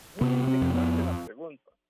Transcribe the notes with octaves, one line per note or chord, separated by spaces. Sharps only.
C3 B3
C4
F2
B3